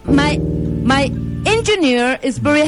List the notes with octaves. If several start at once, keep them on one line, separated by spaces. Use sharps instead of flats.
A#1 D#2 A#2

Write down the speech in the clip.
my, my engineer is very